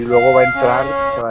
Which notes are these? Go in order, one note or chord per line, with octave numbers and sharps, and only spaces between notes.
F5
C#4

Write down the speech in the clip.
luego va a entrar, se va